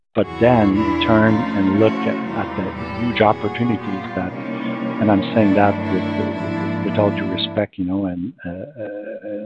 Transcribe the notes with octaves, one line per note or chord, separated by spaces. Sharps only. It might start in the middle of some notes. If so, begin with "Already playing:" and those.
E2 C3 E3 F#4 G#4
D4 E4
C#3 F3 A3 D#4 F4
E4 F#4
E2 C3 E3 G3 D#4 F4
G4 A4
A#2 G3 B3 F#4 G#4
F4 G4
C3 E3 G3 A#3 C#4 D#4
G2 D#3 F#3 A3 D4 E4
D4 E4
G#2 F3 A#3 D4 E4
D4 E4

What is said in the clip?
But then you turn and look at, at the, the huge opportunities that and I'm saying that with with, with all due respect, you know, and uh, uh,